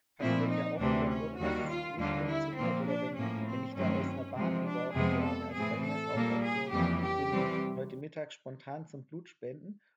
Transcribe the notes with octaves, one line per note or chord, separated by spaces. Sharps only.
A#2 F3 A3 C4 E4
D#4
D2 C3 E3 D4
C#4
D#2 D#3 G3 A#3 F#4
F4
D#2 D3 G3 A#3 F4
E4
A#2 F3 A#3 C4
D4
A2 F3 A#3 C#4
C4
G2 D#3 F#3 A3 C4 C#4
C3 F3 G#3 C4
D4
F2 C3 F3 G#3 B3 G#4
A4
A2 E3 A3 C4 G#4
A4
A#2 G3 A#3
G#4
F2 C#3 E3 G3 A#3 G4
G4
C3 E3 G3 C4